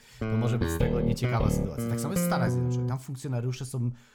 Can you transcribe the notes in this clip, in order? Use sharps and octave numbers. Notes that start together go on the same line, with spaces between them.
A2
E2
D#1
B2
D1
A#2
F3
B2